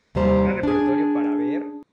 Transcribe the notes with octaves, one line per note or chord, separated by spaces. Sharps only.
D#2 C3 D#3 G3 C5 A#5
D4 G#4